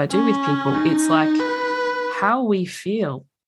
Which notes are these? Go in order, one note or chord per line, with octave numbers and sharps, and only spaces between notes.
C#4
D#4
B4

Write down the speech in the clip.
I do with people, it's like how we feel